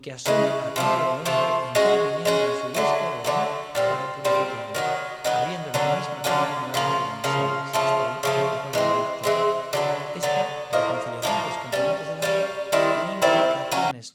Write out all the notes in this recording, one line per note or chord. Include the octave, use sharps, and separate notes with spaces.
C#3 E3 G#3
C3 F3 A3
C3 F3 A3
G#3 C#4 F#4
G#3 C#4 F#4
D3 F#3 A3
D3 F#3 A3
A#2 G3 C4
A#2 G3 C4
D#3 F#3 B3
D#3 F#3 B3
D3 F#3 A#3 C#4
D3 F#3 A#3 C#4
C#3 F3 A#3
C#3 F3 A#3
C#3 F3 A3
C#3 F3 A3
E3 G#3 C4
E3 G#3 C4
D3 F#3 B3
D3 F#3 B3
A2 F3 A#3 D#4
A2 F3 A#3 D#4
G3 A#3 C#4
G3 A#3 C#4
D#3 G3 C4 E4
D#3 G3 C4 E4
F#3 A#3 C#4